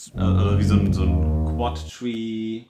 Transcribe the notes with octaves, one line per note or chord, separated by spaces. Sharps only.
F#1
G1
D#2